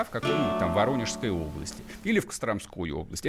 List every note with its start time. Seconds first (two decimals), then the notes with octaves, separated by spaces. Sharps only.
0.23 F#3 A3 D4